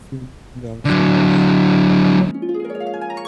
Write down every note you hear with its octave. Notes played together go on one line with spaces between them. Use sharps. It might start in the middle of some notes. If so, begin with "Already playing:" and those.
D3 F#3